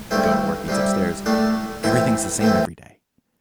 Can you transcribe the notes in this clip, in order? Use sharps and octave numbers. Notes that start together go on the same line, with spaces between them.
G2 D3 A3 C4 E4
C3 G3 E4
A2 A3 D4
A2 E3 C4 E4
A2 E3 C4 E4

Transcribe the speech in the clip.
go to work means upstairs. Everything's the same every day.